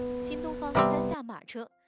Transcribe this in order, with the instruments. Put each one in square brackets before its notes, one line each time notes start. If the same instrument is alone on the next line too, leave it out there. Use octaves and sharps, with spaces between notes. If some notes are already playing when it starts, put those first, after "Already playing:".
Already playing: [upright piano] B3
[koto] C3 G3 C4 [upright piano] B3